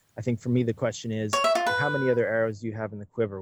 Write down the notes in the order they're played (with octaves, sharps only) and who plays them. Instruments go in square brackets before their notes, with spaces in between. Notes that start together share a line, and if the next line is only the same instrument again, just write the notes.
[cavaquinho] C#5
E5
F4
B4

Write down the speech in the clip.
I think for me, the question is, how many other arrows do you have in the quiver?